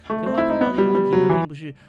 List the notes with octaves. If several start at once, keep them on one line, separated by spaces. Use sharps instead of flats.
A3
C4
E4
D#4
B3
G3
G3
F#3
E3